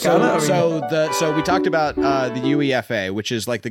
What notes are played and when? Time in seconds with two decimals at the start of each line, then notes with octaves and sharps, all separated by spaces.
0.12 D3 F#3 A3 D4 E4 G4
0.58 B4 D5
0.70 C#5 E5
0.82 D5 F#5
1.04 C#4 G4 B4 D5
1.51 D4 F#4
1.97 A3 D4 E4 F#4 A4
2.43 E4 G4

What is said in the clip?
so, Kind of. I mean, so the so we talked about uh, the UEFA, which is like the